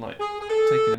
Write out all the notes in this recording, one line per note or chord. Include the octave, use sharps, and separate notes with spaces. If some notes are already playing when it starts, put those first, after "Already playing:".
G#4
G#4
A4